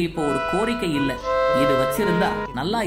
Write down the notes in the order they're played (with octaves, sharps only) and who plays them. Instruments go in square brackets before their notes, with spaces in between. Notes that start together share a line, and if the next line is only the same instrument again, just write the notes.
[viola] B4 E5
B4
C5 E5
G#3 A#4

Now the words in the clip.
இப்போ ஒரு கோரிக்கை இல்ல. இது வச்சிருந்தா நல்லா